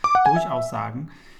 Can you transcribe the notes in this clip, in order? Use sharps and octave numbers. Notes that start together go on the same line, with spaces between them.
D6
F#5
G#5
E5